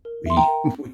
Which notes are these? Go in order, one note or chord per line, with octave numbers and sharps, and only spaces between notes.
A#4
E5 C6
G5 A#5
A#4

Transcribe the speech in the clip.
We